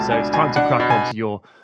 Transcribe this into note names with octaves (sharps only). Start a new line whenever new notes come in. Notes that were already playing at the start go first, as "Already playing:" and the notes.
Already playing: C#2 B2 A3 A5
D4 G#5
B2 G#5
D4 F#5
B2
G#5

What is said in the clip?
So it's time to crack on to your